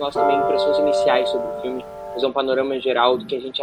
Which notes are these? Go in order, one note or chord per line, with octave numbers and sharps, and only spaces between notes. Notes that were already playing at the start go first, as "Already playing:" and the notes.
G3 A4 B4 F5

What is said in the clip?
nossas também impressões iniciais sobre o filme fazer um panorama geral do que a gente